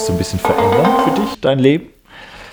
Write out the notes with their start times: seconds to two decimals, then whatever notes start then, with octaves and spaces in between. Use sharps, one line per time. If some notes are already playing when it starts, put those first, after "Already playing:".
Already playing: A3
0.45 A3
0.58 A#3
0.72 B3
0.85 C4
0.99 C#4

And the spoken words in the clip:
so ein bisschen verändern für dich, dein Leben?